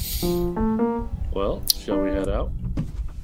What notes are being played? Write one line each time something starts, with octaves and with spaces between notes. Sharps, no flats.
F3
A3
A#3
D4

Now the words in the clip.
Well, shall we head out?